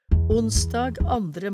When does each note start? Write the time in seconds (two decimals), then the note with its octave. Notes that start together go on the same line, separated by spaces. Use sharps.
0.11 E2
0.31 G#2
0.55 E2
1.00 E2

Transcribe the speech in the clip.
onsdag 2.